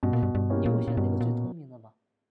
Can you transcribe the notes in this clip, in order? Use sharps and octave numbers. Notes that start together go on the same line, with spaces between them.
G2 B2
A#2
G2
G2
A#3 C#4 E4 G4
A#2
A#2
G2 B2
A#2